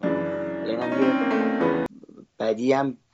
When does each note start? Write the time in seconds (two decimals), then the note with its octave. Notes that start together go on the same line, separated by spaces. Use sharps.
0.03 F#2 C#3 E3 D4
0.81 D#4
0.92 C#4
1.01 C4
1.21 A#3
1.31 A3
1.41 A3
1.60 E2 C#3 E3 B3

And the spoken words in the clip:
یعنی حالا اینم یه بدی هم